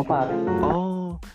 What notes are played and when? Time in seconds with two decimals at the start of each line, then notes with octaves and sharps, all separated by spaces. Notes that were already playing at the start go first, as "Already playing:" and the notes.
0.09 C#3 E3 E4
0.28 F3 A3 F4
0.47 F#2 F#3 F#4